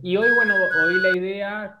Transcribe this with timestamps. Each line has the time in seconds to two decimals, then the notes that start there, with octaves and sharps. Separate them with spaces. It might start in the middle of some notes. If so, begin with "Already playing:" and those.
0.22 G#6
0.71 F#6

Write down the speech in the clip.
y hoy, bueno, hoy la idea,